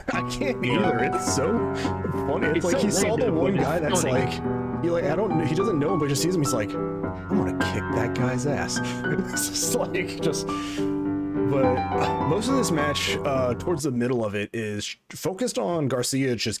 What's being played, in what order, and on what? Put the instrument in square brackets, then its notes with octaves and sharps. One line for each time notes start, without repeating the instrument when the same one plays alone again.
[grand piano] B2 C#6
G3
B2 B5
F#5
G3 F#5
E6
F#2
C#3 G3
F#2
C#3 G3
F#2 F#6
E3 G3
F#2
E3 G3
E2 G5
B2 G3
E2 F#5
B2 G3
B2
F#3
B2 G5
F#3 D6
G2 C#6
E3 G3
G2 E6
E3 G3
F#2
C#3 F#3
F#2 G6
C#3 F#3
B2
F#3
B2 G6
F#3 F#6
G2 F#6
E3 G3
G2
E3 G3
G2 D6
D3 G3
G2
D3 G3
F#2 G5
G5
E3 G3 F#5
A5
F#2 B5
E3 G3 C#6
F#2 C#6
E3 G3
F#2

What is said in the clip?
I can't Yeah. either. It's so funny. It's, It's like so he saw the one guy that's funny. like he like I don't he doesn't know him, but he just sees him. He's like, I'm gonna kick that guy's ass. it's just like just. But most of this match, uh, towards the middle of it, is focused on Garcia just